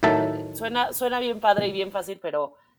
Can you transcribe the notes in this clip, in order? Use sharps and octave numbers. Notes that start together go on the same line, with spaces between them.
A2 D#3 F#3 E5 A5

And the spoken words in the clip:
eh, suena, suena bien padre y bien fácil, pero